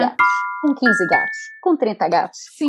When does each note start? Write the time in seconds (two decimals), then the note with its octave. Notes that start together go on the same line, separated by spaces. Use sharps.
0.19 B5 D6 F6 C7
0.86 F6 G#6 A6
1.13 A6 C#7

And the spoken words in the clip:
gatos, com 15 gatos, com 30 gatos, Sim.